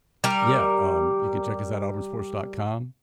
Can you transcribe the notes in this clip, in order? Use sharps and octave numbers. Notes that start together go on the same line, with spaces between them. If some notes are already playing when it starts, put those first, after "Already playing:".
G3 A#4